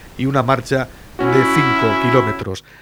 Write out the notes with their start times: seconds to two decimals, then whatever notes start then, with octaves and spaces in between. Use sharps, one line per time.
1.19 C#4 E4 F#4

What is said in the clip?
y una marcha de 5 kilómetros.